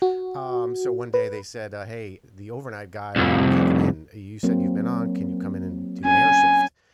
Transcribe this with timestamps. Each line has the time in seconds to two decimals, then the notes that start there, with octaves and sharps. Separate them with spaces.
0.02 F#4
1.14 B4
3.16 C2 F2
4.43 F#3 A#3 C4
6.05 C#4 G#5